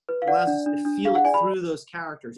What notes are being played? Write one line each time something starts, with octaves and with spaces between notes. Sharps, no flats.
B4
F5
D5 F#5
D4
D4
D4
G#4 F5
F#5
D5 G#5
B5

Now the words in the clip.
It allows us to feel it through those characters.